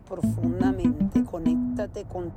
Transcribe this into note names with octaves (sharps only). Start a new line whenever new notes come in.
A1 A2 A3
B3
B3
C4
B3
G3
B3
B3